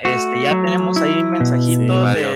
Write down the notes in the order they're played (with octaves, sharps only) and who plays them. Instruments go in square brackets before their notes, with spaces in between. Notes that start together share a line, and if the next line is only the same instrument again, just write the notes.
[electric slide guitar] A3 F#4
F#3
E4
B2